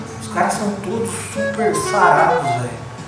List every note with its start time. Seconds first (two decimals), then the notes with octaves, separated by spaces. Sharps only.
1.36 C#5
1.58 F5
1.73 C6
1.85 F#4
2.00 G#4
2.15 F#4
2.28 B4
2.44 F5